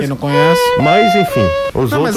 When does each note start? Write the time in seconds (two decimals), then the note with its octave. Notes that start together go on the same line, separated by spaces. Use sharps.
0.30 B4
0.82 F5
1.31 C#5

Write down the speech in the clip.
quem não conhece. Mas, enfim. Os Não, outros...